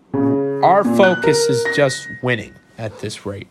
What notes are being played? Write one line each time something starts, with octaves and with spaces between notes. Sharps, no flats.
C#3
A#2
F#6
A#4
A#6